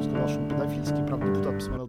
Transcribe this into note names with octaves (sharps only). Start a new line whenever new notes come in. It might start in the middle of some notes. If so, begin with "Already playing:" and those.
Already playing: D3 A3
D3
D3
D3
G2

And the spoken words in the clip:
сказал, что он педофильский. Правда, депутат посмотрел